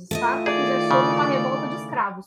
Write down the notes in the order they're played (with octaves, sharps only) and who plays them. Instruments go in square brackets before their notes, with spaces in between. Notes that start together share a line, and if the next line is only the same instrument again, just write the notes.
[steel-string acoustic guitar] A3 E4 D#5 [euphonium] F4
[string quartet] D#3 D5 [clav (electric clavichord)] G#4
[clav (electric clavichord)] C#3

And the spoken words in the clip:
Spartacus é sobre uma revolta de escravos.